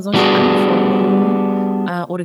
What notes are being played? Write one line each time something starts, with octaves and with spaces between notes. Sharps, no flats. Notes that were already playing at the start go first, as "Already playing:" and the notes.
E3 G3 B3 D4 F#4 G#4